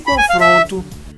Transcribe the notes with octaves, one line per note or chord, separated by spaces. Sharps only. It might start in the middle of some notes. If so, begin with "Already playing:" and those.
B5
G#5
F5
E5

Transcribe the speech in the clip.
confronto